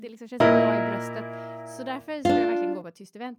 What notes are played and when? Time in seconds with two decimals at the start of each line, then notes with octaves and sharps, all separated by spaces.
0.40 A#2 E4 A#4 D#5
2.25 D4 F4